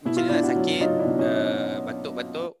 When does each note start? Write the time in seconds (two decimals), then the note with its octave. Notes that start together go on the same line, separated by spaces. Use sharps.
0.05 B2 E4
0.17 F4
0.29 B2 D4 E4
0.43 E4 F#4
0.56 F#3
0.81 F#3 D#4 F4
0.99 D4 E4
1.07 B2
1.19 C#4 D#4